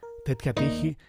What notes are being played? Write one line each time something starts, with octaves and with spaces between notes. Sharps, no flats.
A#4
D#2 A#3 D#4